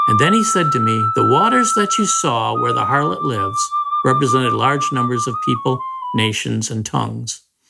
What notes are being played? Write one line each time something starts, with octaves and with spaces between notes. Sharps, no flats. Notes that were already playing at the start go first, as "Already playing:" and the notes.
Already playing: D6
E6
D#6
D6
D#6
C#6
C6
B5